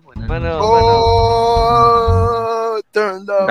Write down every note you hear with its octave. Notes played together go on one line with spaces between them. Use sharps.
A2
B2
E2
F#2
G#2
G#2
E2
F#2
G#2
A2
G#2
C#3
B2
G#2
F#2
F#2
A2